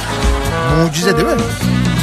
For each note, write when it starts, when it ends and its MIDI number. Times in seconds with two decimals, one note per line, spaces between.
0.10 0.48 49
0.51 0.83 52
1.03 1.48 58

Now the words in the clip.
Mucize değil mi?